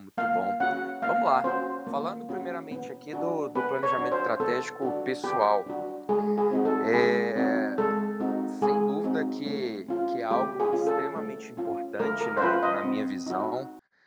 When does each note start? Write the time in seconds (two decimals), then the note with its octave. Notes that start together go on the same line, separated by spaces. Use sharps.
0.18 A#3 F5
0.60 C#4 F#4 F#5
1.02 A#3 F5
1.44 C#4 F#4 C5
1.87 A#3
2.29 C#4 F#4
2.71 B3
3.13 D4 F#4
3.55 B3 B4
3.83 C#5
3.97 D4 F#4
4.12 C5
4.40 B3 A4
4.82 D4 F#4
5.24 B3 G4
5.66 D4 F#4
6.09 G#3 G#4
6.37 G#4
6.51 C4 D#4 F#4
6.65 A4
6.94 G#3 G#4
7.36 C4 D#4 F#4
7.78 G#3 A4
8.20 C4 D#4 F#4
8.61 G#3 G#4
9.04 C4 D#4 F#4
9.46 A3
9.89 C#4 F4
10.31 A3 G4
10.60 G#4
10.73 C#4 F4
10.87 A4
11.16 A3
11.57 C#4 F4
12.00 A3 A#4
12.21 A#4
12.37 C5
12.42 C#4 F4 B4
12.63 D#5
12.84 C4
13.26 D#4 F#4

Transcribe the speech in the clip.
muito bom. Vamos lá. Falando primeiramente aqui do, do planejamento estratégico pessoal, é, sem dúvida que, que é algo extremamente importante na, na minha visão,